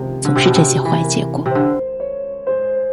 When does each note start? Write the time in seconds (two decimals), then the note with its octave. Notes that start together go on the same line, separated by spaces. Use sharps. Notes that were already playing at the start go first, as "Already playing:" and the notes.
Already playing: C3
0.25 D3
0.36 C3
0.45 B2
0.55 C3
0.85 E3
1.46 C3
1.55 D3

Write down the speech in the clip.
总是这些坏结果。